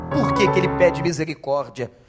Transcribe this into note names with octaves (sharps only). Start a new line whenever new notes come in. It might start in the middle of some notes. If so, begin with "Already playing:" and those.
Already playing: E1
C#3 C#5 C#6
C#5 C#6
C#2
B4 B5
C#3 A4 A5
C#2